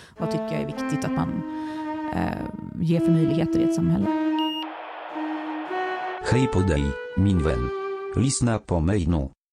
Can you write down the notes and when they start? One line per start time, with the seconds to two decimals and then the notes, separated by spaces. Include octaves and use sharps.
0.18 A3
0.73 C4
1.27 D#4
2.93 E4
3.48 E4
4.03 D#4
5.12 D#4
5.68 F#4
6.22 A4
6.78 B4
7.33 G4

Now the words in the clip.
Vad tycker jag är viktigt att man eh, ger för möjligheter i ett samhälle? Hej på dig, min vän. Lyssna på mig nu.